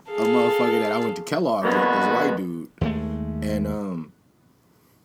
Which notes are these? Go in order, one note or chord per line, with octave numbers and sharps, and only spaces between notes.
G#4 A4 F5
F2 A#3 B3 F#4 B4
D#2 G#3 A3